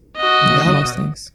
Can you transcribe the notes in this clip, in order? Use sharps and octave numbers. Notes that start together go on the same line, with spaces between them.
F#4 D#5